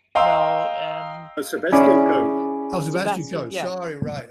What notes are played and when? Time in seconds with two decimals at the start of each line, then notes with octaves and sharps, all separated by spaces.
0.15 D#5 F5 G5 A#5 C6 E6
1.72 C#4 E4 G#4 D5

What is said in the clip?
no. Um, Uh, sebastian coe Oh, Sebastian Sebastian, Coe. yeah. Sorry, right.